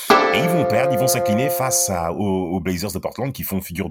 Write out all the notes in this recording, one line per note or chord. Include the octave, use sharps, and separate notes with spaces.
F3 D4 E4 G4 A4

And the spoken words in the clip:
Et ils vont perdre, ils vont s'incliner face aux Blazers de Portland qui font figure